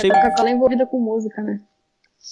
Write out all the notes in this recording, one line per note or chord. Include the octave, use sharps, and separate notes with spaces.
D#5 G5